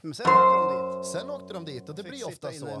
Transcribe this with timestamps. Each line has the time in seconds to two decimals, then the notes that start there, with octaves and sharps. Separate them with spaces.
0.25 F#2 C5